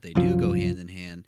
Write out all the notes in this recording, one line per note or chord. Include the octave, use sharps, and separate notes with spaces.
C2 F#2 F3